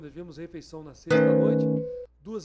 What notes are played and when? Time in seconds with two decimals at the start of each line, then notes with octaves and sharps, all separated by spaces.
1.11 D#3 A3 C#4 B4 C5